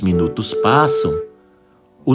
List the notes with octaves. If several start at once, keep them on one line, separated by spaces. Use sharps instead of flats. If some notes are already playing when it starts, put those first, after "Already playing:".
A4
A4